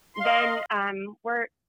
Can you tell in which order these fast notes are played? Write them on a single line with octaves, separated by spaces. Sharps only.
C6 F5 D#5